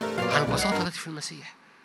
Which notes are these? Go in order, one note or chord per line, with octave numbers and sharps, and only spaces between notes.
G2 C3 E3 A3 A#4
A#2 F#3 B3 F4 C5 D5 F5 F6
A#2 G#3 B4 D5 D7
B1 G#3 A#3 B3 B4
G#3 C#5 F#5 C7
G2 F#4 A#4